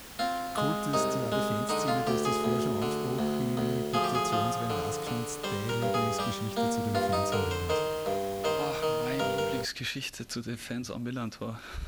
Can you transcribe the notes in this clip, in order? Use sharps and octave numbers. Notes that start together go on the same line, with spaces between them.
C4 F4
G#3
C2 D#4
G#3
D3 D#4
F4
D2 G4
G#4
D2
D3
D2
D2
F3 G#4
G4
G#4
F3
D3
D3
G3 C5
A#4
G2
G#4
G3 G4
A#3
G2 F4
D#4
D3 A#4
C5
D#3 C5
G2
D#3 C5
D#3
G2 A#4
A#4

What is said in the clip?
Kult ist ja auch die Fanszene, du hast das vorher schon angesprochen. Bitte erzähl unseren Lask-Fans deine Lieblingsgeschichte zu den Fans am Millantor. Boah, meine Lieblingsgeschichte zu den Fans am Millantor.